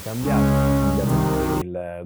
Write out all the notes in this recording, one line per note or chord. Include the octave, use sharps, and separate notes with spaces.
C#2 C#3 G#3 C#4
C2 C3 D#3